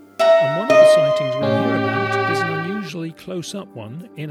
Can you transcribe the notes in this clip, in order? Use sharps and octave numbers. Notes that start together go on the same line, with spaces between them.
E5 F#5 A#5
D#5 C6
A2 C#4 G4